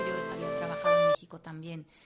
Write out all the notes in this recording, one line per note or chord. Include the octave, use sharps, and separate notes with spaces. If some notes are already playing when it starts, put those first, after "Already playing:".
Already playing: C3 E3 A3 C5
D5
D5